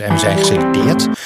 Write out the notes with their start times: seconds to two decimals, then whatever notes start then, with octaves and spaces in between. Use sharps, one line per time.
0.10 E3
0.34 G3
0.57 C4
0.80 A2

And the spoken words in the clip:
en we zijn geselecteerd,